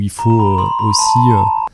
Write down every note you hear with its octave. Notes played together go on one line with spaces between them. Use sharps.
A#5
A#5
B5
C6
B5
A5
A5
A5
A#5